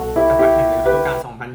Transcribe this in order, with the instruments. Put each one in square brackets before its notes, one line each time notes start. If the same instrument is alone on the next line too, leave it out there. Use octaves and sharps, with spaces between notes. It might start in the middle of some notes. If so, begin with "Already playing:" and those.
Already playing: [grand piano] C2 B2 F#4 A4
E4 G4
E4 G4
G4 B4